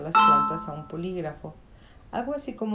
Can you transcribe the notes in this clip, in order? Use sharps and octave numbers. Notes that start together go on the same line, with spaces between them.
A5 C6 E6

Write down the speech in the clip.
las plantas a un polígrafo, algo así como